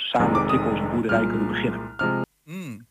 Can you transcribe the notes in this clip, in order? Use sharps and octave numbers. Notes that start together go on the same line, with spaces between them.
F1 F2 C3 D#3 G#3
D6
D#6
C2 A#2 F3 G#3 F6
C3 F3 G#3 F6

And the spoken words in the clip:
ze samen met Twikkel zo'n boerderij kunnen beginnen. Mm,